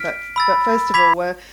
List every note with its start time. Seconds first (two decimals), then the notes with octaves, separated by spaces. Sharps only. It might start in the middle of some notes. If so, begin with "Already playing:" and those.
Already playing: F6 B6 D7
0.36 B5 E6 A6
0.94 B5 D6 G#6 B6 F7